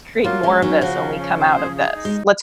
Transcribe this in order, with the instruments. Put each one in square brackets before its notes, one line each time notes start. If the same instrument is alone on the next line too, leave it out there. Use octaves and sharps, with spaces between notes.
[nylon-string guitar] F#3 A#3 [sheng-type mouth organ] F4
[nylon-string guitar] F3 G#3 [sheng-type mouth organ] C#4
[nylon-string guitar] D#3 F#3 [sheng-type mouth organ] C#4
[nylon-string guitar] C#3 F3 [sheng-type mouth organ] F#4
[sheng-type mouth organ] C#4
C#4
C5
G#4
G#4
D#4
[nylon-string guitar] G#3